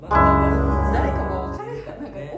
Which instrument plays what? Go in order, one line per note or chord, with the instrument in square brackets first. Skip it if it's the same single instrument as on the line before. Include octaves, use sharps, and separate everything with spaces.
[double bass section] C#2 F#2 [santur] G#3 D4 E4